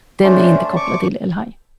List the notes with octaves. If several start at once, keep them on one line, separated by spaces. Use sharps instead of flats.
A3 C#4 D4 C5
C#6 D6